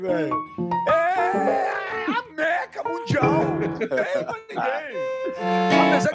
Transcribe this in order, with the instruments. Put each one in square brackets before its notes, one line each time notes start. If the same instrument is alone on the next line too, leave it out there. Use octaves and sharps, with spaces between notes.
[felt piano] D#4
C#6
F3
A#5
D#6
F#4 A#4 A5 A#5 E6
G3 G#3 C#4 A4 D5
G#4 A#4 C5 C#5 D#5 E5
A4 E6
[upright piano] A#4
F#1 D2 E3 G#3 D7
[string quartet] C5
F#3 F4 A4
[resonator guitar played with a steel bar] D#3 C#4 E4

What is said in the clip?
velho é a meca mundial. Não tem pra ninguém. Apesar